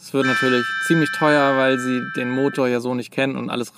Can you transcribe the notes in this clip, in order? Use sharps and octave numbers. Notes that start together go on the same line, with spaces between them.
E6 G6 A6 D7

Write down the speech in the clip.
Es wird natürlich ziemlich teuer, weil sie den Motor ja so nicht kennen und alles